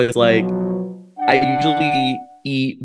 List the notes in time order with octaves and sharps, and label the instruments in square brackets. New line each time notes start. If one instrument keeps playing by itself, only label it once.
[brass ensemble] B2 F3 F#3
D4 F#5